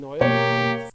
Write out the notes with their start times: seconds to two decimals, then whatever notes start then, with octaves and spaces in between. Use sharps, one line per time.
0.21 B2 A#3 G4 C#5